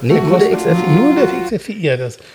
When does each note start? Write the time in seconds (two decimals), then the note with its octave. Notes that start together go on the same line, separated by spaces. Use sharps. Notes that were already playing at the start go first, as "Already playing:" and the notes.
0.10 A3 F#4
0.31 D4
0.53 D4 F4
0.74 F#3
0.96 F#3
1.17 F#4